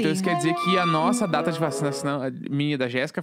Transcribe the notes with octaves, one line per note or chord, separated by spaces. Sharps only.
F4
D6
B3
E3
C#3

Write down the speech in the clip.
Então, isso quer dizer que a nossa data de vacinação, a minha e da Jéssica,